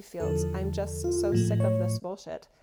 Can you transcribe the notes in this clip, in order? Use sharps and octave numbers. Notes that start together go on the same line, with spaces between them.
E2 D3 F3 A4
F4
A2 F3 A3
C#5